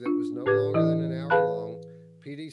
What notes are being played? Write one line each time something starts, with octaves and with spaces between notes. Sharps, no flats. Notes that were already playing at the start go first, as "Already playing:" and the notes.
D4 F4
A2 G4 B4 D6 G#6
E3 E4 D5 D#5
G#4 B4 F5 A5 B5 F#6